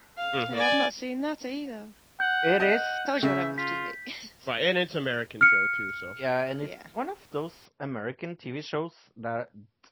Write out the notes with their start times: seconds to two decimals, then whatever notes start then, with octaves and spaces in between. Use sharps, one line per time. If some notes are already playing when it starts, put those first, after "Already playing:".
0.18 F5
0.55 D5 G#5
2.20 F#5 G6
2.60 D#5 F#5
3.23 C#3 E5
3.58 F4 B6
5.41 F6 C#7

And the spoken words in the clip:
Mhm. Yeah, I've not seen that either. It is. I Told you I don't watch TV. right, and it's American show too. So, Yeah, and it's Yeah. one of those American TV shows that